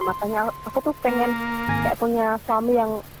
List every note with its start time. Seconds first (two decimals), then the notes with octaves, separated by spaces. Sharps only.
0.01 C6
1.08 A#3
1.68 G#1 G#5 A#6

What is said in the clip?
Makanya aku tuh pengen kayak punya suami yang